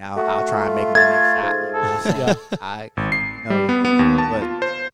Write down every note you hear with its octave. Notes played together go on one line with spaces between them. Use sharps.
A3 F#4
F4
A3 G#6 A6
G#2
A4
G#1
C7
G3
B3
B3
D#2
A5
F4
C5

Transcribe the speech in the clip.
I'll I'll try and make my next shot. You know what I'm saying? yeah. I, you know, cause but